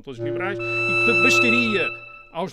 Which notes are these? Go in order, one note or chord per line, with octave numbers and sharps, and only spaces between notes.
A#2
E6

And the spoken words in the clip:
todos liberais e que, portanto, bastaria aos